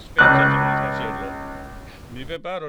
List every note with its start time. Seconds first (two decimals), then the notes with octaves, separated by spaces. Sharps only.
0.19 C#2 F#6